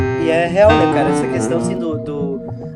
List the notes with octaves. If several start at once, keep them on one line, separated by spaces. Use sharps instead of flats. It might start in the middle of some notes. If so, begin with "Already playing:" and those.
Already playing: C3
D#3
D3
D#3
D3
C3
A2
C3
A#2